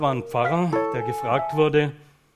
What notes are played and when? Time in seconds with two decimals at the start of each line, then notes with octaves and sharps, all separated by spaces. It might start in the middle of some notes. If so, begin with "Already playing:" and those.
0.05 A#4
0.44 F5 F6 B6
0.73 E4 A4 C#5 C#6
0.98 G#5
1.39 E5